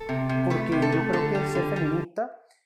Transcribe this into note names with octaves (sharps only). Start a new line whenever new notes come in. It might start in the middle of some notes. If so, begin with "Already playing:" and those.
Already playing: A4
C3
C3
A3 B4
C3
A4
A3
D3 A4
G3
D3
G3